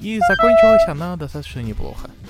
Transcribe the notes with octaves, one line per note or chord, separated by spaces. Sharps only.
F5
G6
E5